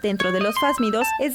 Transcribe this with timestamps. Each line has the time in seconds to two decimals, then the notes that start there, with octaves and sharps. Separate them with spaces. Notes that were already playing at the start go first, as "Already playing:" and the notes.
0.20 C#5
0.41 D#5
0.57 C6
0.78 E6
1.01 A5